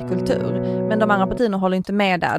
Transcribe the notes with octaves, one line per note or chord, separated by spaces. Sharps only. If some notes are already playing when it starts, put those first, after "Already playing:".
Already playing: B2 E5
F#3
B2 C#5
F#3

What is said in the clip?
kultur. Men de andra partierna håller inte med där.